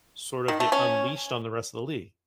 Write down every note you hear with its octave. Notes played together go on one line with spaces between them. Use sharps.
D#3
A3
C#4